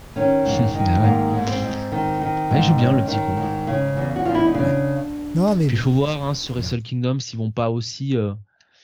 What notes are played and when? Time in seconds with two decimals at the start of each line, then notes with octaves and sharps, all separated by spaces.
0.16 D#3 C#4
0.45 G#2
0.75 D#3
1.03 G#2 A#3
1.33 G#2
1.48 C4
1.62 G#2
1.92 D#3
2.21 D#3
2.51 G#2
2.79 D#3 C#4
3.08 D#3
3.37 G#2
3.67 C#3
3.97 E2
4.16 F#4
4.25 E2 F4
4.35 E4
4.45 D#4
4.55 C#3 D4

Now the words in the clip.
bah ouais. Ouais, il joue bien le petit con. Ouais. Non, mais il faut voir hein, sur Wrestle Kingdom s'ils vont pas aussi euh,